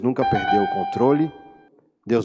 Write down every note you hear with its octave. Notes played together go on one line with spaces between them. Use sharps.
G5
F#5
G5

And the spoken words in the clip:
nunca perdeu o controle, Deus